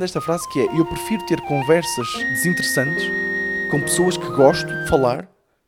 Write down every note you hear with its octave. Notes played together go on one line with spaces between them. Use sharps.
D#6
C6
F4 A#5
C6
A#5
G5
A#5
A#5
D#6
A#3
C4 A#6
F3
G3
F3
D#3
F3
A#5
C6
D#6
F6
D#3 G6
G6
F6